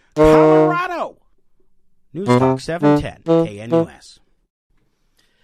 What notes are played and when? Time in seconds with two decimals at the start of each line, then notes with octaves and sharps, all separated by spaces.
0.18 D#3
2.28 B2
2.40 C3
2.83 D3
3.28 E3
3.72 E3